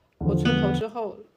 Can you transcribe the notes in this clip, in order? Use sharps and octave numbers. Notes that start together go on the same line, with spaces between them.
E2 D3 F3
B3